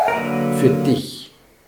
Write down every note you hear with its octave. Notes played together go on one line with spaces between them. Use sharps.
A#4
D3 F#3 A#3 B4